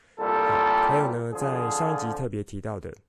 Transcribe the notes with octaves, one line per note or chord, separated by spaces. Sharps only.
C2 A#2 G3 A4
F2 D3 F3 G#4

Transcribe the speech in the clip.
好，还有呢，在上一集特别提到的，